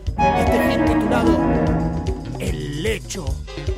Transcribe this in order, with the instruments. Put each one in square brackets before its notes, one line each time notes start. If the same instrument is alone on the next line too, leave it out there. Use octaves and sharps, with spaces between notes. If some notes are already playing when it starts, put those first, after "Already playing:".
[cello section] D#2 C#3 F#3 A#3 C#4 [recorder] G#5
[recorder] F#5
[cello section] B2 A#3 C#4 E4 [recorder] E5
[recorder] D#5
C#5
[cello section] D#3 A#3 E4 [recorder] D#4
[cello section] E2 B2 G#3 [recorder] C#4
[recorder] E4
[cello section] D#2 C#3 E3 B3 [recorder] C#4